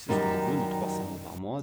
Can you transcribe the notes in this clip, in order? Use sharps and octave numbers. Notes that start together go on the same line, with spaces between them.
F#2 D#3 G3 G4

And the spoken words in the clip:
c'est ce qu'on veut, nos 300 euros par mois,